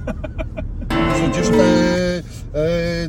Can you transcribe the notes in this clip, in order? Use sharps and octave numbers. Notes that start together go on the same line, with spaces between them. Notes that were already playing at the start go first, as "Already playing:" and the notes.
A2 D3 E3 C4
C5
A#2 A4
G3 D#4